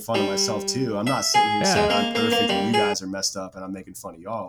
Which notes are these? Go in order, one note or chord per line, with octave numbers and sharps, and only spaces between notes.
G3
E5
G#4
G#3
A#3
A#3
A#3
G3
G#4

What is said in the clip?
fun of myself too. I'm not sitting here yeah. saying I'm perfect and you guys are messed up and I'm making fun of y'all.